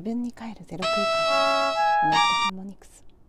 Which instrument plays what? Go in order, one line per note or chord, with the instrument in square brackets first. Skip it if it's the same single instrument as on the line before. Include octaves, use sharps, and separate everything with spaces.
[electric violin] E5
[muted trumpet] C#4
G#5
[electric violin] A#5 D6